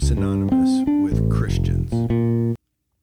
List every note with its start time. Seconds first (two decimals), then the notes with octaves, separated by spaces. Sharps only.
0.02 C#2
0.17 G2
0.52 C4
0.87 D4
1.12 A1
1.48 F1
1.92 A#2
2.10 A#2